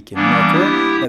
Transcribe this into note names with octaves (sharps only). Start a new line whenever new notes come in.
E3 G3 A#3 B3 D4
E4 G4 D#6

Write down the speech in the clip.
که ناتو و